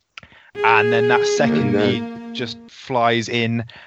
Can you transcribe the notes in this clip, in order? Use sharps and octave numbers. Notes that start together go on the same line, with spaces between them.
G#4
A#3